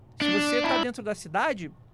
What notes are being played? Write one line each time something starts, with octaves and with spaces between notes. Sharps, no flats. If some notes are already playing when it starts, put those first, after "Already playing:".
D4
E4